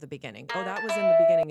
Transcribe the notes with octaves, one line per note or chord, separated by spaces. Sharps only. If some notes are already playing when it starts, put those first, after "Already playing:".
A#3
A5
E4